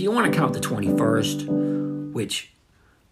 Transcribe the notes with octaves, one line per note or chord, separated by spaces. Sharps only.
D3 G3 B3 D4
D3 G3 B3 D4
D3 G3 B3 D4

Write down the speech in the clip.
you want to count the 21st, which